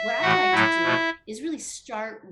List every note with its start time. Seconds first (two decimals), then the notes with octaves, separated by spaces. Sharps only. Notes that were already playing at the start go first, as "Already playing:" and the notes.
Already playing: E5
0.21 A2 E3 A3 F#4 F#5
0.53 A2 F#3 A3 E4 E5
0.83 B2 A3